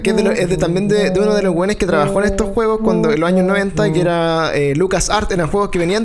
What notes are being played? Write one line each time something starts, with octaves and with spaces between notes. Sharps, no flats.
A3
D3
D#3
D#3
F#3
G3
A3
F#3
D#3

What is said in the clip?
de, lo- es de también de, de uno de los buenos que trabajó en estos juegos cuando en los años 90, que era eh, Lucas Art, eran juegos que venían